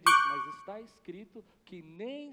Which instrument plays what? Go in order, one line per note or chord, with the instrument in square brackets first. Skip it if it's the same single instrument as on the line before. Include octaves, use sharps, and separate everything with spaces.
[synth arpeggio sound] C#6 D6 F#6 G6 C#7